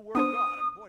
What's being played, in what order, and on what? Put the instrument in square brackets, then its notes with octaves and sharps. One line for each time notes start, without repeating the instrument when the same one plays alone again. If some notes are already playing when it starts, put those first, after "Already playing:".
[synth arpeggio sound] B3 D4 C5 [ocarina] D#6